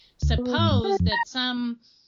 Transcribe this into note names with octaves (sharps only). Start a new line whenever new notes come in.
D2
B3
G#2
G2
G4
F2
A#5